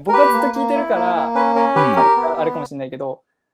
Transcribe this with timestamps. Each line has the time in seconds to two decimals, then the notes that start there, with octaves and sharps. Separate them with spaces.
0.09 A#4
0.13 G4 B4
0.33 A#3
0.54 A#3
0.74 E4
0.94 A#3
1.15 A#3
1.35 C#4 B4
1.56 C#4 A#4
1.76 G4 B4
1.96 G4 A#4
2.16 B3
2.37 B3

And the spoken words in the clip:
僕はずっと聞いてるからうん感じたあれかもしれないけど、